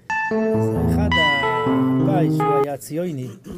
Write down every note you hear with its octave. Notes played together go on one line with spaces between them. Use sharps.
A5
A3
A2
E2
B5
A4
C3
D#3
G#4